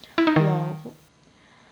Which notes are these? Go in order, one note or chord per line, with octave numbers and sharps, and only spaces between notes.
E4
D#4
D#3